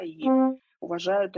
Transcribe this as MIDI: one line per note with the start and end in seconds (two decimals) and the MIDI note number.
0.24 0.47 60